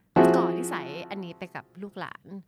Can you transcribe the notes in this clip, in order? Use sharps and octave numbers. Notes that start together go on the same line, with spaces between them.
F3 C4 E4 F#4 G#4